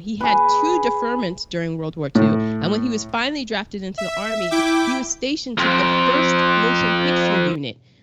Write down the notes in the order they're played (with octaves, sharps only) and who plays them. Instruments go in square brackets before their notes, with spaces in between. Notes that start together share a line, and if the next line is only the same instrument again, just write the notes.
[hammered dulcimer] G#4 B4
[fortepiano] A2
[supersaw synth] E5
E4 G5 D6
[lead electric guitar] F2 C4